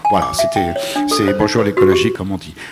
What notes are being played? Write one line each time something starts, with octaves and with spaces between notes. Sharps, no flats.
G#5
D6
E5
G5
C#5
D4
A4
C5
D#4
B4
F#4
G4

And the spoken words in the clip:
Voilà, c'était, c'est bonjour l'écologie, comme on dit.